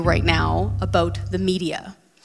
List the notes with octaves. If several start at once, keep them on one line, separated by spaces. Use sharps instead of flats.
G1 C#2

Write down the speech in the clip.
right now about the media.